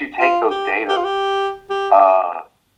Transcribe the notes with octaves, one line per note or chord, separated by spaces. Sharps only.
F4
G4
G4
F4
G4
G4